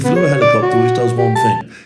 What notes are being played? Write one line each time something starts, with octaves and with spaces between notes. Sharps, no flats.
B3
C#5
D5
F#4
G4
A5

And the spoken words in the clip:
flew a helicopter which does one thing: